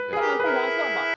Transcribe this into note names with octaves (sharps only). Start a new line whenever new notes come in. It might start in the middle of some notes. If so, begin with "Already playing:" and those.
Already playing: B4
G#4
G4 A#4
B4
E4 A#4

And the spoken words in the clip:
当然不划算嘛。